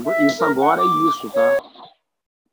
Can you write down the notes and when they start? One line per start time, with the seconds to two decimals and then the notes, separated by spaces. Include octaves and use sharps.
0.05 E5
0.39 A#4
0.61 F#5
0.78 D6
1.34 C#5